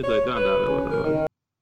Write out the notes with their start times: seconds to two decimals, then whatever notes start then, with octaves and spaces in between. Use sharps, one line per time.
0.03 C#5
0.36 B4
0.67 C#4
0.90 A#4
1.04 D#3